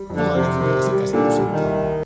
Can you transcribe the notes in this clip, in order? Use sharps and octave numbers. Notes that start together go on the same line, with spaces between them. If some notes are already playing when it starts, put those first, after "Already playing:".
Already playing: G3
F2
D3
C3 C4
D#3
G3
A#2 D3
G3
D#3
C2